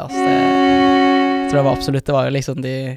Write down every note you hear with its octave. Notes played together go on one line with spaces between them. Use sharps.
C#4 F#4